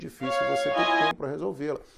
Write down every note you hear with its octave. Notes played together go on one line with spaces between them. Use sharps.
C#5 F5
E4 F4 D#5 G#5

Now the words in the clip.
difícil você ter tempo para resolvê-la.